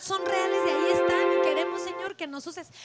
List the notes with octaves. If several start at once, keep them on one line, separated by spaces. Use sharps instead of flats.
F4 G4 A4 C5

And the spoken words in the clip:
Son reales y ahí están y queremos, Señor, que nos uses,